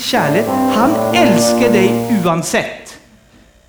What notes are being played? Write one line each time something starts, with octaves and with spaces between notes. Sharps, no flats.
A2 D4
G2 C4
A2 D4
A#2
A#2